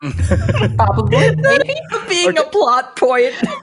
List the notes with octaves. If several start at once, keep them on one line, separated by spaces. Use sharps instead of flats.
E2
F#2
G#2
A2
B2
A2
F#2
B2
D#3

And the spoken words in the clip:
Probably. Maybe. being a plot point.